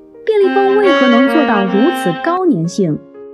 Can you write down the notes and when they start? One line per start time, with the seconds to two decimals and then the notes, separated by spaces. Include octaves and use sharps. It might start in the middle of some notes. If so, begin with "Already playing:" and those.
0.42 C4
0.84 C#4
1.26 A#3
1.68 C4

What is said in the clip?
便利蜂为何能做到如此高粘性？